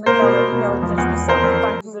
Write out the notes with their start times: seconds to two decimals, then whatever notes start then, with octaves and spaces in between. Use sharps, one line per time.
0.06 A#3 A#4 C5
0.22 B2
0.37 A#3
0.52 B2
0.67 E2
0.83 F3
0.98 E2
1.14 E2
1.29 F2 A#4 C5
1.44 F2